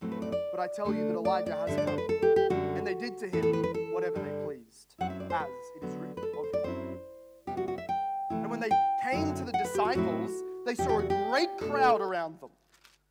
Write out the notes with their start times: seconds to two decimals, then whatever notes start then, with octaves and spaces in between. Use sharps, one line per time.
0.01 A2 F#3 A3 C4 E4
0.12 B4
0.22 D5
0.32 D5
0.85 D3 A3 D4
1.25 D5
1.46 D5
1.67 G2 D3 G3 D4 E5
1.78 D5
1.87 C5
1.98 B4
2.09 A4
2.22 G4
2.36 G4
2.50 F#2 D3 G3 D4 F#4
3.32 A2 E3 B3 E4 A4
3.43 A4
3.53 B4
3.64 B4
3.74 A4
4.15 G2 D3 G3 D4
4.98 F#2 F#3 C4 E4 F#5
5.10 E5
5.20 D5
5.30 C5
5.40 B4
5.82 D3 F#3 B3
6.17 B4
6.23 A4
6.33 B4
6.43 C5
6.53 D5
6.64 F#2 F#3 C4 E4 C5
7.47 C3 G3 B3 G4
7.57 F#4
7.68 F#4
7.78 E5
7.89 G5
8.30 C3 E3 A3 E4
8.71 G5
9.12 F#2 D3 F#3 C4 E4
9.54 F#5
9.64 B4
9.75 G4
9.85 F#4
9.95 A2 F#3 C4 E4 F#4
10.78 E2 C3 G3 G4
10.89 G4
10.99 F#4
11.10 G4
11.61 B2 A3 D4 A4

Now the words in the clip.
But I tell you that Elijah has come, and they did to him whatever they pleased, as it is written of him. And when they came to the disciples, they saw a great crowd around them